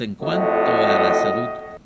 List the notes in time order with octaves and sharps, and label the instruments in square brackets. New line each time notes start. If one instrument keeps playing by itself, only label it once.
[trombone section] F2 A2 F#4 [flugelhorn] D#5